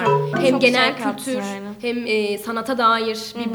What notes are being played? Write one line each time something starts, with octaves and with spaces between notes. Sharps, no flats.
D3 G#4 A4 C#5 A#5 B5
G3 B3 F4 F#4 F5